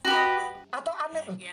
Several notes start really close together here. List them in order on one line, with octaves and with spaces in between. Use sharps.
F#4 G4 B4 D#5